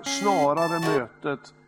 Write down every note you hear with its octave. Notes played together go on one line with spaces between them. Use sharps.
C#4 C7
A5 A6
G#3 E4 F#4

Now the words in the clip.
snarare mötet